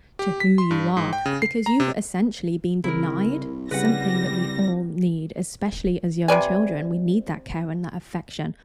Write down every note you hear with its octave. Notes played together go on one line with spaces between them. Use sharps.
G4
B6
C6
G2
G#2
G5
C#3
C7
A#5
C3
C2 C#3 E4 A#4
C2 C#3 G3 B4 F#5 A#6
C3 B4 D5 G#5